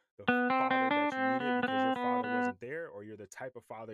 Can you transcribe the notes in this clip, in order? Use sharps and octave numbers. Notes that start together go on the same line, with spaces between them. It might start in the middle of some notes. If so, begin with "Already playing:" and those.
B3
C4
C4
D4
C4
B3
B3
C4
B3
B3